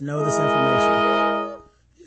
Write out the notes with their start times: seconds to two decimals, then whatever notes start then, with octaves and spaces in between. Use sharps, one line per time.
0.16 G#3 E4 G#4 A#4 D#5